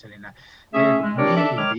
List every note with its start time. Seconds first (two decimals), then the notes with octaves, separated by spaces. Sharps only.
0.74 A3 C#4 G#4 E5
1.03 G#3
1.17 C4 D4 G4 A#4 C#5 D5
1.36 D4 A4 D5 E5
1.57 D#3 G#3 C#5 D6 F6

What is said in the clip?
selline tegelikult meedia,